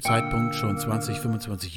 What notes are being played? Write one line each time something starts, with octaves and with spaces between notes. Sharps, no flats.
A#2 D3 A#3 G5 E6 C#7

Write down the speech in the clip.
Zeitpunkt schon 20, 25